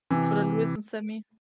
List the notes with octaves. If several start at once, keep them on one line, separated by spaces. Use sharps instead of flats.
C3 E3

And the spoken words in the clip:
oder Louis und Sammy.